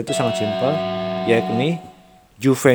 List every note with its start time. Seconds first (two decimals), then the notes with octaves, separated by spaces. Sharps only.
0.09 F#3 E5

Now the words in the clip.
dia itu sangat simpel, yakni Juve